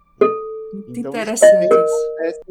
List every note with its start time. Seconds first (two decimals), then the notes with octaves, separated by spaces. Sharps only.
0.21 A4
1.42 D#5
1.71 A#4